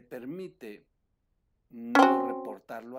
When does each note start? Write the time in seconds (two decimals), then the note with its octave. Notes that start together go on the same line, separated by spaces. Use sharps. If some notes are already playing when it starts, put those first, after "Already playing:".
1.95 C#4
1.99 C4
2.02 F#4